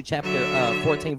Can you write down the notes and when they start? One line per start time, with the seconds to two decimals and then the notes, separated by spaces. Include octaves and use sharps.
0.21 D3 F#3 C#5 E5